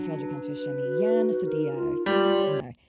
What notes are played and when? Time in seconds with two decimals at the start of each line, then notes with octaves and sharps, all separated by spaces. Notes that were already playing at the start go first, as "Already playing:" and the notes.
Already playing: F#3 D4
0.20 B4
0.51 B4
0.82 F#4
1.13 D#4
1.44 A#4
1.75 F4
2.06 G3 F4
2.37 C#5